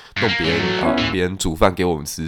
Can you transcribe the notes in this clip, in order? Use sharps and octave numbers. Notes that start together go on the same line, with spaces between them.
G2
A#3
G#2 E3 A3 C#4
F#3 A4
B3 C#4 E4
A1 D#2 E3